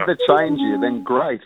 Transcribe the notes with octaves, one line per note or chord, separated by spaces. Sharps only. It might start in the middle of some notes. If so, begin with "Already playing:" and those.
B4
G4
D#5
D4
C#4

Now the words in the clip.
if they change you, then great.